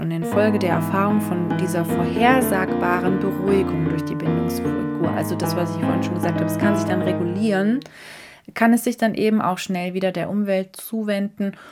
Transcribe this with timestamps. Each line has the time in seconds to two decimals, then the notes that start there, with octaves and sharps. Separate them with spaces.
0.22 A#3
0.32 G#2 B3
0.71 E3
1.10 G#2
1.50 E3
1.89 F2 A#3
2.16 A3
2.29 D3
2.42 A3
2.68 F2 A#3
3.07 D3
3.47 F2
3.86 D3
4.25 F2 A#3
4.65 D3
5.04 G#2
5.43 E3
5.82 G#2 C4
6.23 E3
6.36 D#4
6.61 G#2 E4
6.88 D#4
7.01 D#3
7.06 D#4